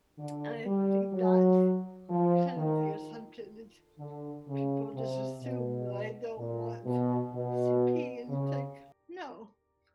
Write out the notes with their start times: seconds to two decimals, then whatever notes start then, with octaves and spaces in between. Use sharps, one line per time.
0.19 D3
0.66 G3
1.13 F#3
2.10 F3
2.57 D#3
3.99 D3
4.48 C#3
4.96 C3
5.42 B2
6.39 A#2
6.86 B2
7.34 B2
8.29 C#3